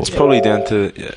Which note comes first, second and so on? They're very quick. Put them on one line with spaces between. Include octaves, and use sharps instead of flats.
A4 G4 C#5 E5 F5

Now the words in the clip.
it's probably down to